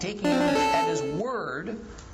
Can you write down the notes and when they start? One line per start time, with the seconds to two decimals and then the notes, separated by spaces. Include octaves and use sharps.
0.25 D4
0.32 C4
0.40 D4
0.48 C#4
0.55 A4